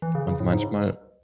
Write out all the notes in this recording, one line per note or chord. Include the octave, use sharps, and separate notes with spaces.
E3
C#3
C#3
A2
G#2